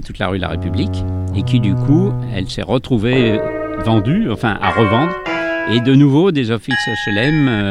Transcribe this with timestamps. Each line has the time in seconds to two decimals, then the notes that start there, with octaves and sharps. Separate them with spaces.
0.37 F#2
1.35 B2
3.13 A1 D#4 D#5
4.63 F#4 C5 D5 F6
5.26 E3 E4 B4 E5 F5 B5
6.71 G#5 G#6 A#6 F#7
7.24 A6 D7